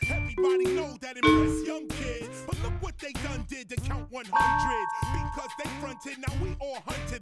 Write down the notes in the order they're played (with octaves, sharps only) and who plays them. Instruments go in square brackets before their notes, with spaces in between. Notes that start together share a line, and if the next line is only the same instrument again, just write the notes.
[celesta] D7
F#4
[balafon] D#4 A4
[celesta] A5 A#5 C#6 G6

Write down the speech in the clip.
Everybody know that impress young kids. But look what they done did to count 100s. Because they fronted, now we all hunted.